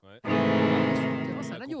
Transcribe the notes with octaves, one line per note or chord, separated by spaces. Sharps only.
G#2 C3 D#3 E3 A3